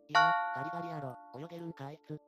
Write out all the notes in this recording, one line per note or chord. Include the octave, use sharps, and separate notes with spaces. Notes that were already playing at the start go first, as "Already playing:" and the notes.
F5 A5 C#6 F6 F#6